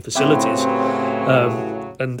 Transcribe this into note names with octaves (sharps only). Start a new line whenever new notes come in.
A2 C#3 F#3 C4 E4 G4 B4